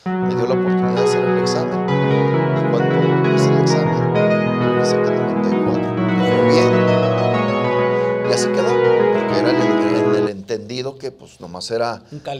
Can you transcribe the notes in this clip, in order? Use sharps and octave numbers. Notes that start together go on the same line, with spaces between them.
F#3
B2
B2
F#3
F#3
B2
B2 G#4
F#3
F#3
B2
B2
F#3
C#3 B4
G#3
A#4
C#3
E3 E4
C#3
G#4
G#3
C#3 F#4
E3 E4
F#4
C#3
G#3 G#4
C#3
E3
G#3 A#4
B2
B2
G#3 D#5
G#3 D#5
B2
B2 F#4
G#3
G#3
B2 E4
B2
G#3
F#3 D#4
A#2
E4
A#2
F#3 E4
F#3 F#4
B4
A#2 C#5
A#2 C#5
F#3 D#5
F#3 E5
A#2 D#5
A#2 E5
F#3 D#5
G#3 C#5
B2 C#5
B2 B4
G#3
G#3
B2
B2 G#4
G#3 F#4
G#3 A#4
B2 B4
B2 A#4
G#3 G#4
G#3 E4
B2 D#4
B2 E4
G#3 G#4
G#3
B2
B2